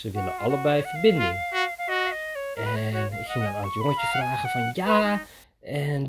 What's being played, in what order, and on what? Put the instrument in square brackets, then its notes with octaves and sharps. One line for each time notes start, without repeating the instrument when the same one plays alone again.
[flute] F#4
F4
F#4
C#5
F#5
F5
[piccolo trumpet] F4
F#4
[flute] F5
[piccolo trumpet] F#4 [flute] D#5
[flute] F5
D#5
C#5
A#4
B4
C#5
[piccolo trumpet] F#4 [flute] C#5
[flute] F5
[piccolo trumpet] D#5 [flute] F#5
[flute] F#5
G#5
C#6
B5
[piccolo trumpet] F5 [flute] A#5
[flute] F#5
G#5
F#5
B4
D#4